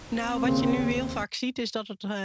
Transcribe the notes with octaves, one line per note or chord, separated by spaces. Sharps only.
C4
D#2 C#3